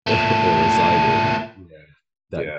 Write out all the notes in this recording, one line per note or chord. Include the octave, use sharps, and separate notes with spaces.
A#2 A3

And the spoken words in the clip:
or reside in yeah. that yeah.